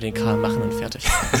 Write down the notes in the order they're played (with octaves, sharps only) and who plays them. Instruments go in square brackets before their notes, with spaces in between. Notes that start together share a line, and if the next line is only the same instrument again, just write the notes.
[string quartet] A2 [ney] A#4